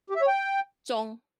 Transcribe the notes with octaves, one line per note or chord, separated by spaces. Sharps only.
G4
E5
C#5
G5